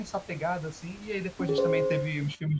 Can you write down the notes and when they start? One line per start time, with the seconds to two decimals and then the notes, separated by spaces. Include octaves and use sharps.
1.40 C#4
1.49 G#4
1.58 C5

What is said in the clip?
essa pegada assim. E aí depois a gente também teve os filmes